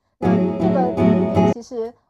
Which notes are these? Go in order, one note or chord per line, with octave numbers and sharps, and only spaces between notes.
A2 F#3 B3 E4 G#4
A2 F#3 B3 E4 G#4
A2 F#3 B3 E4 G#4
A2 F#3 B3 E4 G#4